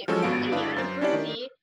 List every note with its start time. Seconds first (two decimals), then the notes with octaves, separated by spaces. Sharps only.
0.08 F3 F#3 G#3 C#4 F#4 A4
0.22 G#1 G2 B3 F#4 F5 D7
0.52 G1 D4 E4 B4 F5
0.76 F#2 C5
1.01 C#4 D4 E4 G4 D5
1.13 D#3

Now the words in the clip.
E io lì così